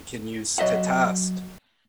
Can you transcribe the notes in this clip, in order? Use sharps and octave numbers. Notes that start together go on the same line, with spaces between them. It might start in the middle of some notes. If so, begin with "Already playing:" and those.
F#3 D#5 E5 F#5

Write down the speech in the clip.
can use to test.